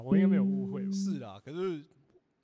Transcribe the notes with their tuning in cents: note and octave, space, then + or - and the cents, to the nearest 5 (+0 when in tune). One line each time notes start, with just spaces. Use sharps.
G3 -10